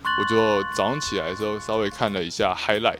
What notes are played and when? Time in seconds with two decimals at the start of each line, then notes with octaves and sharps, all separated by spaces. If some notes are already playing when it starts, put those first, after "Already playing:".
0.05 C6 C#6 F#6 A6 F#7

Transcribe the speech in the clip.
我就早上起来的时候稍微看了一下 highlight。